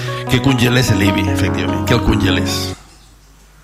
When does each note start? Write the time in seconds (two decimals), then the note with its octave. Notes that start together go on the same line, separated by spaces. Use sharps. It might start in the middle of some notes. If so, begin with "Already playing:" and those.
Already playing: B2
0.08 C#5
0.27 B3
0.48 G#4
0.67 B3
0.88 F#2 D#4
1.07 D#4
1.27 C#3
1.47 C#2
1.68 D#4
1.88 D#4
2.07 C#2
2.28 C#3
2.48 F#4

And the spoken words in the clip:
que congelés l'IBI, efectivament, que el congelés.